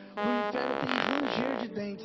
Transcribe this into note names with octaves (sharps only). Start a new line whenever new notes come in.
G#3
C#2
F#1
A#1